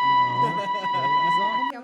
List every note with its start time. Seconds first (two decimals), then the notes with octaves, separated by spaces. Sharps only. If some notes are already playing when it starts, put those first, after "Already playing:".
Already playing: B5
0.38 B5